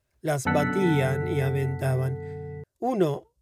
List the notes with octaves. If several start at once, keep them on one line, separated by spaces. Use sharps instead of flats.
F#2 B2 D3 A4 F#5 B6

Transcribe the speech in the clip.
las batían y aventaban. Uno